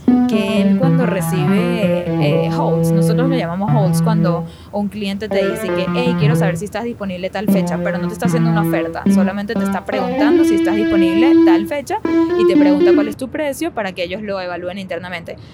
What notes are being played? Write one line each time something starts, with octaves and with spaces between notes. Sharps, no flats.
B3
A3
A3
G3
E3
F3
E3
E3
D3
G3
F3
F3
E3
D3
E3
D3
E3
G3
G3
A3
F3
F3
F3
D3
E3
G3
F3
F3
E3
G3
G3
C4
B3
C4
D4
F4
E4
E4
F4
D4
F4
D4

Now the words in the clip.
que él cuando recibe eh, holds, nosotros le llamamos holds cuando un cliente te dice que, hey, quiero saber si estás disponible tal fecha, pero no te está haciendo una oferta, solamente te está preguntando si estás disponible tal fecha y te pregunta cuál es tu precio para que ellos lo evalúen internamente.